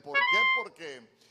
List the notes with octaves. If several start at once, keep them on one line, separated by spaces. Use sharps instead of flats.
C#5
B5
C6